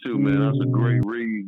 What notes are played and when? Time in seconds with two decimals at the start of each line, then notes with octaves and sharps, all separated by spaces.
0.14 C#3
0.49 B2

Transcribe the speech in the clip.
too, man. That's a great read